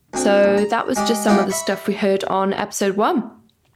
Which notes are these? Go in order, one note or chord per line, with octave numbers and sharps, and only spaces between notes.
D2 C4
A#1
A#5
G#3 G4 D5
G#3 B3 E4 F4 D5 G5
E5 B5 C#6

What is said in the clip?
So that was just some of the stuff we heard on episode one.